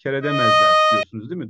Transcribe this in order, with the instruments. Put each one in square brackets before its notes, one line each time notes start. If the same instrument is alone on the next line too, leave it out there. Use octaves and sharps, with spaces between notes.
[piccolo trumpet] D#5